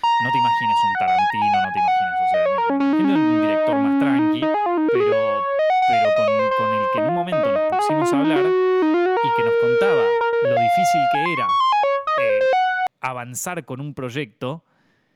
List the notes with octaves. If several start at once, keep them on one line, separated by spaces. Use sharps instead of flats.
A#5
F#5
F#5
G#5
A#5
G#5
F#5
G#5
G#5
F#5
D#5
C#5
A#4
C#4
C#4
D#4
C#4
D#4
C#4
D#4
D#4
G#4
F4
D#4
A#4
F#4
G#4
C#5
D#5
F#5
F#5
F5
D#5
D#5
C#5
C5
C5
D#4
F4
D#4
C#4
D#4
F#4
G#4
D#4
F4
C#4
D#4
F#4
D#4
F4
F#4
A#4
A#4
A#4
C#5
F5
G#5
C6
C#6
C#6
C6
G#5
C#5
D#5
C#5
C5
C5
F#5